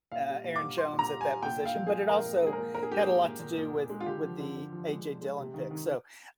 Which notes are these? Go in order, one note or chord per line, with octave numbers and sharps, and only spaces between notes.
A#2 F5
G3
A#2
D6
G3
G3 C6
A#2
A#5
G3
G#5
G3
A#2 G5
A#2
F5
F3
G#4
G#3
A#2 A#4
A#2
G#3 G#4
A#4
A#2
A#2 A#4
G#4
G#3 G4
G#4
A#2
A#2
A#2
A#2
A#2
G#3
F4
D3 G4
F3
D3
D3
F3
G#3
G#3
G#3
C3
D#3
D#3